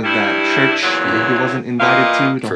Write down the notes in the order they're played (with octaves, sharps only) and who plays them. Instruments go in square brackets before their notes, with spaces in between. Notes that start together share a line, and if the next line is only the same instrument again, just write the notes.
[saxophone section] G2 G3 E4
E2 A#2 E3 F#3
A#2 E3 D#5 F5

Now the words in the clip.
of that church that he wasn't invited to to Mm-hmm. For